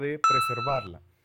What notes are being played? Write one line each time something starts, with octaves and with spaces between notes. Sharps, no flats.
E6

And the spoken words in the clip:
de preservarla.